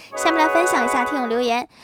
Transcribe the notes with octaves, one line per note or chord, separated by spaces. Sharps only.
C#4 D#4 F#4 G#4 B4 C#5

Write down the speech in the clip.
下面来分享一下听友留言。